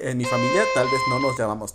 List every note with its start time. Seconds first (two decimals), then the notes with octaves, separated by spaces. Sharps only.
0.23 C5
0.85 C6